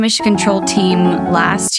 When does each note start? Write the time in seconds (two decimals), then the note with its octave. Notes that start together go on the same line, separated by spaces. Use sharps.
0.19 E4 A#5
0.35 F#3 G#5
0.41 A5
0.48 E4
0.62 C#4 G#5
0.76 F#3 G5
0.90 A3 A5
0.99 G5
1.05 C#4 G#5
1.18 F#3
1.26 F#5
1.33 A3
1.47 F#3